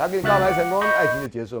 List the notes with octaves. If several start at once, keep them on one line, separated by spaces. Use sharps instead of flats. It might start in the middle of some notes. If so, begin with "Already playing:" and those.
C#2 F#4 E5 F#6 A6
F#5 D6
D#5 B5 C#6 G6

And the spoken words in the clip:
他跟你告白成功，爱情就结束？